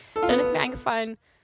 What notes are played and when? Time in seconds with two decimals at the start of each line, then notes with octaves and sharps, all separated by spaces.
0.16 A4
0.23 F4
0.29 B3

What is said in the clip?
Dann ist mir eingefallen,